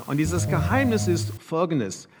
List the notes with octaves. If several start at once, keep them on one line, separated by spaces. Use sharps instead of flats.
F2
G#2
D3
F2
G#2